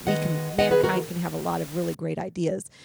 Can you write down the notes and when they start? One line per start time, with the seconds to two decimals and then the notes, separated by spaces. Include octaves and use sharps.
0.07 D#3 G#3 B3 D#5 F#5
0.58 D#3 G#3 B3 D#5 F#5
0.71 G#4 B4
0.84 F#4 A#4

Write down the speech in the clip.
we can mankind can have a lot of really great ideas,